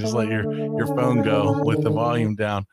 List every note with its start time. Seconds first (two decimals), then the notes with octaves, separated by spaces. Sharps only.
0.04 A3
0.43 D3
0.84 C#4
1.26 D3
1.66 D#3
2.05 D#3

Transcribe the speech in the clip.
Just let your your phone go with the volume down.